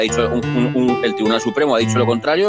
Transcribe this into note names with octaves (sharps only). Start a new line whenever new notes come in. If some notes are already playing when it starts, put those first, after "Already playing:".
D#2
D3
G4
A4
A2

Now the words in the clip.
dicho, el Tribunal Supremo ha dicho lo contrario,